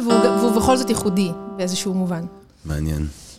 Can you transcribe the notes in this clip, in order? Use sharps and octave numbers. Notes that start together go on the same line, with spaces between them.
G3 E4